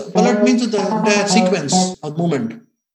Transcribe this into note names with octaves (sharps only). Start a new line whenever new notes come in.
F#3
G#3
G#3
A3
A3
G#3
F#3
F#3